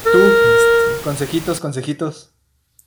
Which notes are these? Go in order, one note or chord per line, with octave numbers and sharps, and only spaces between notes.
A#4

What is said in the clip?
Tú, este... consejitos, consejitos.